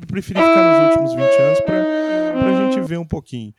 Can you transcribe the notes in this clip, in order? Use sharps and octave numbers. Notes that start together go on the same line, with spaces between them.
E4
C#5
D#4
C4